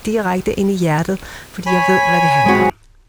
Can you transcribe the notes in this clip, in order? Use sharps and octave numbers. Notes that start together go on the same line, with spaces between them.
C#5 G#5 B5
G#3 C4 F#4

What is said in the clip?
direkte ind i hjertet, fordi jeg ved, hvad det handler om.